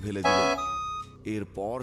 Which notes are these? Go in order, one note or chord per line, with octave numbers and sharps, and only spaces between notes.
B3 C#4 E5 G#5
D#6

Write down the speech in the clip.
ফেলে দিল। এরপর